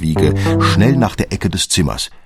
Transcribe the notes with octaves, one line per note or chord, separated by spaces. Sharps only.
G2
E3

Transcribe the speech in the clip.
Wiege, schnell nach der Ecke des Zimmers.